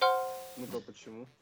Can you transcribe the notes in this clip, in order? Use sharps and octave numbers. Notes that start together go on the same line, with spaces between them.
C5 F#5 C6 F6